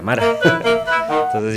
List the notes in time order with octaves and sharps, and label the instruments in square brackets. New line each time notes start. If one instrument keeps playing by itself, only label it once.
[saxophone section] A#3 [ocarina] E5
[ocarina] D#5
[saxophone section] E4 B4 [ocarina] C#5
[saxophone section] A#3 [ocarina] E5
[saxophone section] E4 B4 [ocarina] E5
[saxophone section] D#3 [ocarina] F#5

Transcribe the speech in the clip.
mara. Entonces